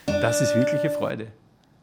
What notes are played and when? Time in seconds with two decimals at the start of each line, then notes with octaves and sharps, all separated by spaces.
0.08 D4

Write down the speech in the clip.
das ist wirkliche Freude.